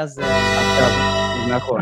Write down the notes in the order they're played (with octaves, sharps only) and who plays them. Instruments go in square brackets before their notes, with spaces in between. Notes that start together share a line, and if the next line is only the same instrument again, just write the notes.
[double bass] G1 G3 [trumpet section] B4 [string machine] E5 B5 A#6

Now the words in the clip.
אז אני... עכשיו, נכון,